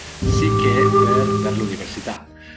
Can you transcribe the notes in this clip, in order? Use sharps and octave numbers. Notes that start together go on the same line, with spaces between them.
A1 G#2 G4